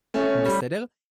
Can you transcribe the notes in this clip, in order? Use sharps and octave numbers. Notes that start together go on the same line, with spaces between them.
A3 C#4
C#4
G3